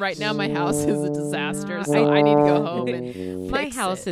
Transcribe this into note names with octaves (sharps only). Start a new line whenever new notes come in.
D3
D3
B2
F#2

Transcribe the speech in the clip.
right now my house is a disaster. Uh, so I- I, need to go home and My house it.